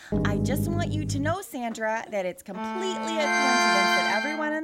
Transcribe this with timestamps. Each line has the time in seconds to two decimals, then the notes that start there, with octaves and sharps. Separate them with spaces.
0.12 G#1 G2 G#3
2.55 A3
3.21 F4 G5 G6 C7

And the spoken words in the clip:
I just want you to know, Sandra, that it's completely a coincidence that everyone in